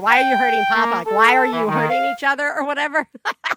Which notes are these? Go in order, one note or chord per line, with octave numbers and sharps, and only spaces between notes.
G5
A#3
A4
E3
D#3
F5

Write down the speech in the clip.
Why are you hurting papa? Like, why are you hurting each other or whatever?